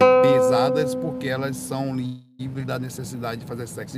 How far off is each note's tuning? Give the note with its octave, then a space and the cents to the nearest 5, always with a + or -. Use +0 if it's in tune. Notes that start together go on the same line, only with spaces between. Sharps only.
C4 -45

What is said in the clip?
pesadas porque elas são livres da necessidade de fazer sexo.